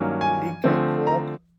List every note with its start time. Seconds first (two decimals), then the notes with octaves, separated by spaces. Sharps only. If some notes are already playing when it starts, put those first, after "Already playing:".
Already playing: G2 D#3 F#3 A#3 C#4
0.21 G#5
0.64 D3 F3 A3 C4
1.07 A#5